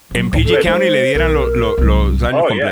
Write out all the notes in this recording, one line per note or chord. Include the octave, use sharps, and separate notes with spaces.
A1 F#3
C#2 A2
C#4 A4
G#3 D#4 C5
B1 A#4
C2 F#3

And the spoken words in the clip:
En PG Completo. County le dieran lo- lo- los años Oh, yeah.